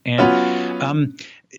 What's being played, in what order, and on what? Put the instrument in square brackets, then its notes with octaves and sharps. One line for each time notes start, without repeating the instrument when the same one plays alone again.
[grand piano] F#3 B3 C#4 F4